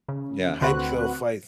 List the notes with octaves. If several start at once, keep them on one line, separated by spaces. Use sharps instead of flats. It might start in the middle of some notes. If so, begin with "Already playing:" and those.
C#3
D2 D3 C4 F#4 B4 F#6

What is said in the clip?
Yeah. Hype sell fights.